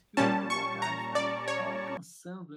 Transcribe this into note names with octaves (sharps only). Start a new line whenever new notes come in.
A#2 G3 C#4 A5
C#6
A#5
D5
C#5